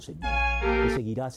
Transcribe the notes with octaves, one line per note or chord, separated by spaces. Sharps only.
A#1 C#5 F5 G#5
A#3 C4 G4 A4 A#4 F5